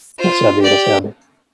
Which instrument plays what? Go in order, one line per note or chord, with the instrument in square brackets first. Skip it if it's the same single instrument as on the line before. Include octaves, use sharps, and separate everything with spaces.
[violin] F4 [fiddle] C5
[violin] G4 [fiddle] D5